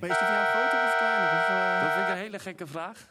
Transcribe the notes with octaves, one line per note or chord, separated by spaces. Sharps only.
A#4 E5 F#5 G5